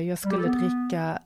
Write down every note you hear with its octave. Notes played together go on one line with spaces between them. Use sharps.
G3
G4
A4
B3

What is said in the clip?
jag skulle dricka